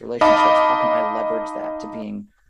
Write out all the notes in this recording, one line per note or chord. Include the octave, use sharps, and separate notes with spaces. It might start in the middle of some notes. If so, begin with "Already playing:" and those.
D#4 D#5 F5 A5 B5 D6